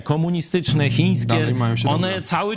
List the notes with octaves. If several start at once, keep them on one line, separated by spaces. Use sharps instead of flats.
A#2 C#3 F#3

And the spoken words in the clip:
komunistyczne, chińskie, one cały